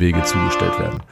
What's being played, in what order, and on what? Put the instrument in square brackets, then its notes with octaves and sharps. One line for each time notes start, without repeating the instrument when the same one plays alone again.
[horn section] F3 D4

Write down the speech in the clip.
Wege zugestellt werden.